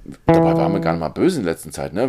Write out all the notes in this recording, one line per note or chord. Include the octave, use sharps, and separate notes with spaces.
E3